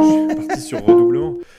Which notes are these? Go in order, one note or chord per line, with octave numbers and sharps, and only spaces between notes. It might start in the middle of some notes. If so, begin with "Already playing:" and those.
Already playing: D#4
F4